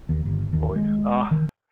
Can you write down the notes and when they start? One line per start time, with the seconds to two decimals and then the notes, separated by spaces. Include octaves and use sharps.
0.09 D#2
0.25 G1
0.53 D#2
0.76 G#3
1.31 D#3